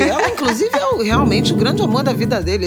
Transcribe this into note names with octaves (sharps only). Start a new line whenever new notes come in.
B2 D3 D#3 G3 G#3 A#3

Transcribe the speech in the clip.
Ela, inclusive, é realmente o grande amor da vida dele.